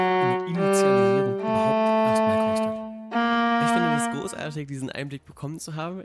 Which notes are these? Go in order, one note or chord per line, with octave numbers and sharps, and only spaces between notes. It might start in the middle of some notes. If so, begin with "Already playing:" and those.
Already playing: F#3
G3
A3
A#3